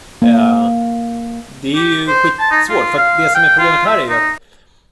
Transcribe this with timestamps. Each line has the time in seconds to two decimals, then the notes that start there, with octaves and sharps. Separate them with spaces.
0.22 A#3
1.75 G4
2.07 C5
2.39 A5
2.51 D#4
2.69 F4
2.97 F5
3.35 G5
3.59 F4
3.86 E5
4.09 D#4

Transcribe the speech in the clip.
Eh, det är ju skitsvårt. För att det som är problemet här är ju att